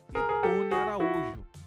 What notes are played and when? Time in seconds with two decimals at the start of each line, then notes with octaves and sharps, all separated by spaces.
0.15 G#4 A#4
0.29 G#4 A#4
0.43 G4 A4
0.71 F#4 G#4
1.00 E4 F#4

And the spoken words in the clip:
e Tony Araújo